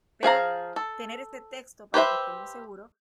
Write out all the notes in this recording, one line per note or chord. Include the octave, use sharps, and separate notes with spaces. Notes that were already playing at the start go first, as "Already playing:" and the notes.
F3 G#4 F5 A#5
A4
G4 B4 C5 E5